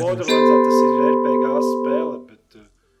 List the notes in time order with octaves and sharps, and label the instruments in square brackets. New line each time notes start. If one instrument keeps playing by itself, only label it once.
[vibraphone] B3 G4 A4 C5 B5 C6